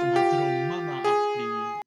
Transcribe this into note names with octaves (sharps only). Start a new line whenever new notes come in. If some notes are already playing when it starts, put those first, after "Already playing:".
Already playing: F4
G4
G#4